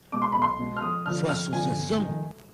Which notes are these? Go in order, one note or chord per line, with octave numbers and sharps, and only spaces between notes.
B2 G#3 D6
C6
B1 B5
C6
B2 G#3
F6
F2 D#6
D3 F3 F6
F2 F6
D3 F3 G#5
G1
F2 D#3